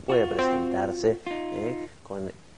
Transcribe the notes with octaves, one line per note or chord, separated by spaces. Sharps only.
F4 F#4
C4
D#4 F4